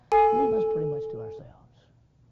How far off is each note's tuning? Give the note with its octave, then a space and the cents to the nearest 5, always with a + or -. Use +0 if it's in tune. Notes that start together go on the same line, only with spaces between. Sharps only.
A4 +0 G#5 +0